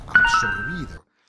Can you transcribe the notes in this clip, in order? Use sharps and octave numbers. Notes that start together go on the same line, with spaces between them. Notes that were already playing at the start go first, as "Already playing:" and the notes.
F#6
A#5
E6
G6